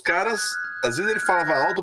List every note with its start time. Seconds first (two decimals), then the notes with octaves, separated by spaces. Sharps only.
0.10 D#6
0.25 G#6
0.38 F#6
0.52 F6
0.64 F#6
1.04 G#6
1.13 F#6
1.23 F6 G#6
1.35 F#6 A#6